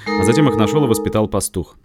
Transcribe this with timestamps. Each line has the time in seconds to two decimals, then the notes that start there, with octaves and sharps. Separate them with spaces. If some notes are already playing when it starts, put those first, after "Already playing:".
0.06 G#3 D#4 A4 A#4 A#5 D#6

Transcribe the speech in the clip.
а затем их нашел и воспитал пастух.